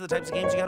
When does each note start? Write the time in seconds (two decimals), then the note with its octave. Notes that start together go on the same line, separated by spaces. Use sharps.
0.11 B4
0.32 C#5
0.44 C#5